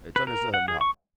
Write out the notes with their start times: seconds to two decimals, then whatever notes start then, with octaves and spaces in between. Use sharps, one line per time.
0.16 B4
0.27 A#4
0.54 F#5
0.68 G#4
0.81 C#6